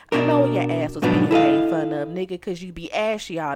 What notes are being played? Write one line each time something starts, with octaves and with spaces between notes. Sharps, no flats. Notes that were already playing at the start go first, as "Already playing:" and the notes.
B2 D4 A#4
G#2 B2 F3 F#3 B3 D4
E4 A4 D#5 F5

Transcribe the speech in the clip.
I know your ass was being made fun of, nigga, because you be ashy all